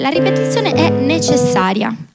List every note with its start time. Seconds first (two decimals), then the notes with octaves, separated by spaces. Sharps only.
0.15 D3 C4
0.72 G#2 B3
1.28 B3